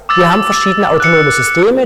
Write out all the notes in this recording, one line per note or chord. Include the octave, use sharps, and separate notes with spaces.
D6 E6 A6
F#6 C#7